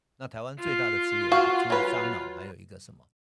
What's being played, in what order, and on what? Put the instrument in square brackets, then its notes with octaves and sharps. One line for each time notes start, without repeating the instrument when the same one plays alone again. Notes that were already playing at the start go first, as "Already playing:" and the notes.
[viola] F4
[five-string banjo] F#4 F5
F#3 B4